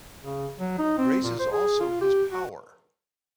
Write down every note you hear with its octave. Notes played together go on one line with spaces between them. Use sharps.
C#3
F#3
D#4
C4
A#2
C5
G#4
F4
G4
F#4